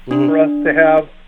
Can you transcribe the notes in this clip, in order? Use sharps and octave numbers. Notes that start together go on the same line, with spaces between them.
D4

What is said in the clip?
for us to have